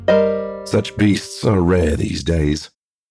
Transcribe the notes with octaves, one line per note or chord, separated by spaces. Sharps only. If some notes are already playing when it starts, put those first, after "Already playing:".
G3 A#4 C5 D#5